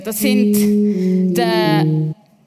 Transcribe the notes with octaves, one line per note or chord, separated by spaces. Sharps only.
G#3
F#3
F3
D#3